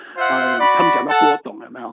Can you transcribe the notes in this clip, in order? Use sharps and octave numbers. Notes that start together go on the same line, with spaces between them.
F4 C5 E5 F#5
F#4 D5 B5
A4 F#5 A5